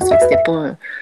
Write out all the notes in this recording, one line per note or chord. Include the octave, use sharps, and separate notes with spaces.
F#4
E5
B4
E5